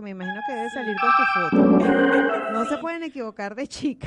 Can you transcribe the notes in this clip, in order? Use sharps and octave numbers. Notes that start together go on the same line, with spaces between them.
G#5
G5 D6 E6
F#3 G#3 A3 B3 C#4 D4
C#4 G#4 A#4 C5 F#5 G5
E5